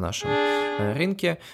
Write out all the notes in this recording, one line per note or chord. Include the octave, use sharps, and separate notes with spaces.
D4 G#4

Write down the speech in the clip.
нашем э, рынке,